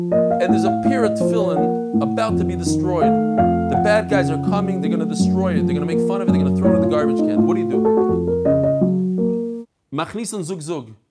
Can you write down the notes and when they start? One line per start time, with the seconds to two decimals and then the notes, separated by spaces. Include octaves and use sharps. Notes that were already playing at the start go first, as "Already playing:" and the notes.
Already playing: F3
0.12 A#3 D#5
0.31 F5
0.48 A2 F#5
0.66 F5
0.84 A2 F5
1.03 D#5
1.20 F3 C5
1.39 C#5
1.56 A#3 F#5
1.93 A2
2.29 F2
2.66 D#3
3.01 A3 F5
3.38 F2 F5
3.74 F2 F#5
4.11 C#3
4.47 F#3
4.83 A3
5.20 F#2
5.56 F3
5.92 A#3
6.28 F#2
6.64 A2 C#5
6.83 F4
7.01 A3 F4
7.19 D#4
7.36 A2 F4
7.73 A3 F#4
7.85 A4
7.97 F#4
8.09 F2 A4
8.27 A#4
8.45 C#3 D#5
8.63 D#5
8.81 F#3
9.18 A#3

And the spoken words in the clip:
and there's a pier of tefillin about to be destroyed. The bad guys are coming, they're going to destroy it, they're going to make fun of it, they're going to throw it in the garbage can. What do you do? Machnisan zug zug.